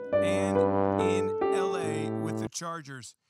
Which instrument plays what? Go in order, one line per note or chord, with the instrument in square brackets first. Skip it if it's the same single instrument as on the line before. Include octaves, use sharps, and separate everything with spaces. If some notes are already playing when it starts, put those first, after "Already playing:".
Already playing: [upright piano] B4
[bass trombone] G2 [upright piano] D5
[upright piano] B4
A4
G4
[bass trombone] A2